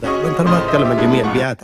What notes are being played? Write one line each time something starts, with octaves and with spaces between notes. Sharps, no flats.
C#4 F#4 G#4 D#5 C#6
A2 C#3 F3 C5 D#5 C6
C5 D#5 E5
F4 G4 E5
G#3 A#3 D4 E4 G#4
A#1 G#3 F4 F#5 C#6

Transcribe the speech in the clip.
ذا أنت ما اتكلم عن جميع البيئات